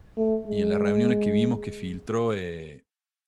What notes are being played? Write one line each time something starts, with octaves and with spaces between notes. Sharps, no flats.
A3
G#3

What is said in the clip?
Y en las reuniones que vimos que filtró, eh,